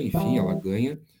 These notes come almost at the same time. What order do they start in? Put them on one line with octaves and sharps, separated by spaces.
E3 F3 G3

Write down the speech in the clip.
Enfim, ela ganha